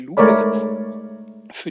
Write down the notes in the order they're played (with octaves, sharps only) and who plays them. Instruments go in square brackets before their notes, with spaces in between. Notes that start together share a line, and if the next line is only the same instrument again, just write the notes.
[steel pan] G#3 A3 A#4 C#5 D5 B5